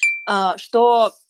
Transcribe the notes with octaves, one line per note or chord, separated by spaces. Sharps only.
D7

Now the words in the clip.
э, что